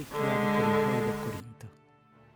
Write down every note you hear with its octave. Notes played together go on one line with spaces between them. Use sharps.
D3 G#3